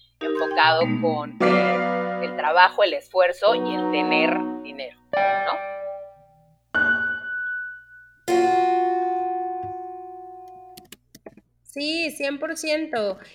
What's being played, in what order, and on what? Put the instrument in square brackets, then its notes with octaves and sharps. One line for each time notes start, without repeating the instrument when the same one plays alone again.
[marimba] D#4 G4 A#4
C6 G6 G#6
G5
B2
G#3 A3 B3 D#4
[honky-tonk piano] F#3 B3 D5 F5 B6 C7
[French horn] F#3 [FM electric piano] B3 [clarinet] D#4
[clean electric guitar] D5 G5
[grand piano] F#6
[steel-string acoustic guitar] F4 F#4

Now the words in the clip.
enfocado con el trabajo, el esfuerzo y el tener dinero, ¿no? Sí, 100%.